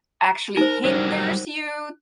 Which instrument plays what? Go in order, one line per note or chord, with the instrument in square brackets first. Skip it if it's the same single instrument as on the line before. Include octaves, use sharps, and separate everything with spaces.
[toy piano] D#4 C5 [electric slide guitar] A#4
[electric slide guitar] F#3 G3 A#4 [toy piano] C5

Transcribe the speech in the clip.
actually hinders you